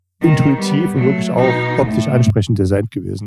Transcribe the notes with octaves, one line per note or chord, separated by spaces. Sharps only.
D#3
G3 B3
F#3 A3
B2 D#4
A2 A3